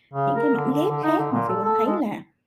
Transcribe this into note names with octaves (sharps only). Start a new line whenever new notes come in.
C#3
A#4
D3
D3
D3
D#4
D3
A#2
A4
A4
G#3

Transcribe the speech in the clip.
những cái mảnh ghép khác mà Phi Vân thấy là